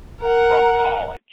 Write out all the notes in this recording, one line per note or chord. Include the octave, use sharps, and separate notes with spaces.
A#4 F#5